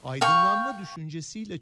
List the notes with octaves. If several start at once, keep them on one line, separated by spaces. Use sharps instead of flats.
F5 G5 C#6